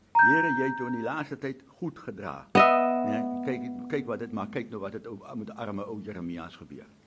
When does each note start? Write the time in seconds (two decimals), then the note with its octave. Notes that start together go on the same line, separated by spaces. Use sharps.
0.15 A#5 G6
2.55 B3 D#5 E5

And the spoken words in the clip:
Here, jy het in die laaste tyd goed gedra. Nee, kyk kyk wat dit maar kyk nou wat dit met arme ou Jeremias gebeur.